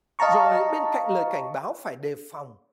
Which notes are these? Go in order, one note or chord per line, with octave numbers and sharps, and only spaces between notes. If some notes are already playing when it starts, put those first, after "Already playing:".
D#5 F5 A5 A#5 C#6